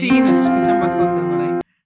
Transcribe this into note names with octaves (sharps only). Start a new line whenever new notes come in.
C4
F3
F4
F3
F3
F3